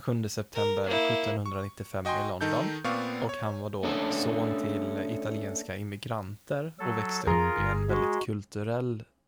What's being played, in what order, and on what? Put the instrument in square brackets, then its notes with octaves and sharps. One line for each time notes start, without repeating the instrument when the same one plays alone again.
[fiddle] A#4
A#3 E4
[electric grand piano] C#6
F#4 D#5 G5 G#5 C6
D#3 D#4 A4 G6
A#2 B3 C4 D5 F5 C#6
C#5
[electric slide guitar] A3 B3 C#4 D4 A4
[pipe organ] F#3 A4
[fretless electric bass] F2 F3 [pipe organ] F4 A#4 [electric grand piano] G#4 A#5
[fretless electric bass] G1
[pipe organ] G#3 [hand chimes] F#4 C#6